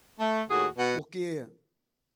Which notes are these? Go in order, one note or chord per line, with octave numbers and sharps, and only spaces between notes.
A3
D#2 A2 F#4 G#4
B2 F#5